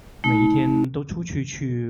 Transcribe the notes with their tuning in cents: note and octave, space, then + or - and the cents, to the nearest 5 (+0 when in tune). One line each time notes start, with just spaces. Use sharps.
A3 -25 D#4 +40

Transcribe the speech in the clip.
每一天都出去去